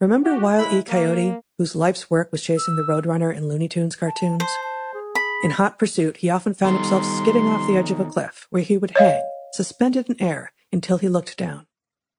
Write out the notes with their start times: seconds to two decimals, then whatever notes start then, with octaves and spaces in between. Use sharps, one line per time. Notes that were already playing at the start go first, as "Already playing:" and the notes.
0.23 F#4 G4
0.58 C#3 G#3 E4 B4 B5
0.88 A#3
2.57 E6
4.07 A5
4.40 C5 A5
4.63 A5
4.94 G#4
5.15 B5
6.64 D#3 G3 B3 D#4 A4 C6
8.96 C#5 D#5 F5